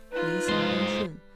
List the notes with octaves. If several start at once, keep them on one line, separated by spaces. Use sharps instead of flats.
D#4 F4 B4
G#3 C5 D#5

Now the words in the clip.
言行温顺、